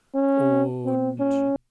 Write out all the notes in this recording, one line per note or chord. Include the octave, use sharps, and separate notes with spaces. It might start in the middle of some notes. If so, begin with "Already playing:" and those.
C#4
C4
C#4